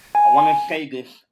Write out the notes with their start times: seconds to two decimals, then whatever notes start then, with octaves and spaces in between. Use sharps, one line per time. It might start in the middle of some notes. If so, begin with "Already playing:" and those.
0.15 G#5